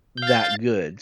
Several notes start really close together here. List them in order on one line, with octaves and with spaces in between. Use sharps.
G6 F5 A6